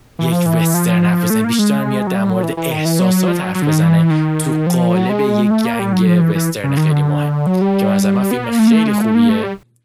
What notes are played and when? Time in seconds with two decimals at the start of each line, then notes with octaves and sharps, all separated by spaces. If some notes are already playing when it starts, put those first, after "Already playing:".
0.19 E3
0.32 F3
0.46 E3
0.74 F3
1.30 A3
1.44 A#3
1.59 G#3
2.07 F#3
2.15 G3
2.29 F#3
2.43 E3
2.57 E3
2.71 D#3
2.85 E3
2.99 F#3
3.27 F3
3.40 F#3
3.55 F#3
3.62 D3
3.69 D#3
3.82 E3
4.10 D#3
4.67 F3
4.95 F#3
5.09 G#3
5.51 A3
5.65 A#3
5.79 G3
5.93 F#3
6.07 F3
6.21 E3
6.35 E3
6.63 C#3
6.77 D#3
6.91 D3
7.47 F#3
7.61 G3
8.31 B3
8.44 A#3
8.59 A3
8.67 A#3
8.73 A3
8.88 G#3
9.01 A3
9.15 A#3
9.29 A3
9.44 G3